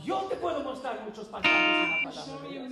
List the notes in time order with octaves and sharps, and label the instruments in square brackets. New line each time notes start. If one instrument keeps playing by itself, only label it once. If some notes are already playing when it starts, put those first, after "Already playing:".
[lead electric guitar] D#4 F4 [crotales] D7 E7 F7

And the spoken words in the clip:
Yo te puedo mostrar muchos pasajes en la palabra show de you Dios.